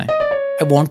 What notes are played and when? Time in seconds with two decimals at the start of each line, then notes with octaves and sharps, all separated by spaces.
0.09 D#5
0.20 D5
0.31 C#5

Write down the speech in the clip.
है। I want